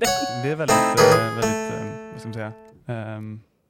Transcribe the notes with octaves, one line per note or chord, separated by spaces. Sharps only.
C#5 F#5
A3 C4 D#4 E4
D#3 E3 A3 G#4 B4
G#4
A3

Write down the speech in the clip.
Vi är väldigt, uh, väldigt um, vad ska man säga, um,